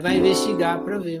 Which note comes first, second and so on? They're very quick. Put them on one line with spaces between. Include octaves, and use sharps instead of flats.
C4 E4 D4 F#4 A4